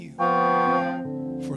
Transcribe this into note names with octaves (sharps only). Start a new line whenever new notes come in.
F3 B3 G5 C#6